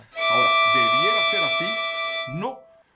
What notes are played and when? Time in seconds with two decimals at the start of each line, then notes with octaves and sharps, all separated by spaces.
0.15 E5 D6